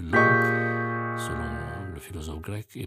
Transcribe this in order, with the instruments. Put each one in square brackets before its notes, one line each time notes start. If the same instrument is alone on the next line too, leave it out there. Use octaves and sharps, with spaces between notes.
[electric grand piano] A#2 C#6 [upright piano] G4 G#4 D#5 [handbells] G6 B6